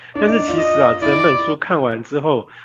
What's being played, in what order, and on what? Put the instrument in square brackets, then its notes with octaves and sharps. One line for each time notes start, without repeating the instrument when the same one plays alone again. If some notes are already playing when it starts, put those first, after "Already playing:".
[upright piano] D4 [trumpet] D5
[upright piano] D#4
D4
F4
[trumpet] D#5
[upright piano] E4 [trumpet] D5